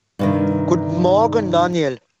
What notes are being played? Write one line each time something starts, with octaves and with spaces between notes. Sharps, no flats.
G2 C3 D#3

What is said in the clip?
Guten Morgen, Daniel.